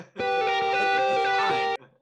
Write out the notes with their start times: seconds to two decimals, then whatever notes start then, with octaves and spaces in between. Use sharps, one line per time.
0.20 G4 B4
0.41 A4
0.47 A#4
0.62 A#4
0.73 B4
0.99 C5
1.16 A#4
1.25 B4
1.39 A4
1.51 A#4